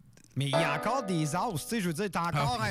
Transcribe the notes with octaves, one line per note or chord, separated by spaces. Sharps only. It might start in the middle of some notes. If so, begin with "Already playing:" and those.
B3 D4 G#4 A4 E5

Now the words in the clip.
Mais il y a encore des as, tu sais, je veux dire, t'as encore Ah,